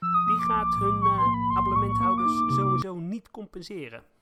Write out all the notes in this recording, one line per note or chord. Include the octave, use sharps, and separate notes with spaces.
F3 E6
D#6
A#3 D#6
D6
B1
A2
F3 C#6
C6
A#3
B5
B1 C6
C6
A2 C#6
C#6
A#3 C#6
D6
D#4
D6
C3